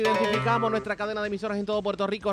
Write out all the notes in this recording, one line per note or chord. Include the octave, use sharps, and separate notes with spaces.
G3
F#3
G#3
C3